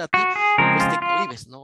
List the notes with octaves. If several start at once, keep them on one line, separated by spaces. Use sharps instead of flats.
F#4
G#4
C#3 F3 G#3 C4 A#4
F4
F4